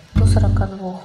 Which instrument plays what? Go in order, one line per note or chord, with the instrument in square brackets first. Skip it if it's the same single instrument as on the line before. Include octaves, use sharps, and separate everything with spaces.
[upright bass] F#1 A2